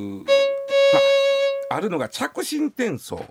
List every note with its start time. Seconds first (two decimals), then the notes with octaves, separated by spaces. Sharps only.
0.28 C#5
0.70 C#5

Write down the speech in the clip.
まああるのが着信転送。